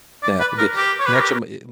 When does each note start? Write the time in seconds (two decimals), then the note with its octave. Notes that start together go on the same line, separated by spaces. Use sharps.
0.23 D5
0.40 B4
0.58 A#4
0.76 G4
0.99 C#5
1.07 B4
1.14 A#4
1.21 G4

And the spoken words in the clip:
Naja, okay. Ich merke schon,